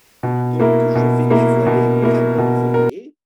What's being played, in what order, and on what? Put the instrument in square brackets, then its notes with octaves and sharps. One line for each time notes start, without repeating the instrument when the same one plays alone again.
[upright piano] B2
A#3 E4 A#4
B2
A#3 E4 A#4
B2
A#3 E4 A#4
B2
A#4